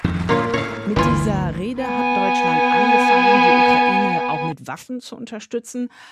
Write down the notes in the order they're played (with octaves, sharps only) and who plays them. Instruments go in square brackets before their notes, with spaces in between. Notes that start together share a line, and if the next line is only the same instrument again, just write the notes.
[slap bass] F2 G#2 D#3
[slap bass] A#2 [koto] A#3 F4 C#5
[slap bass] A2 [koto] C#5 F5
[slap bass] G1 D2 [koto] E3 F4 G#5
[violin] B3 G#5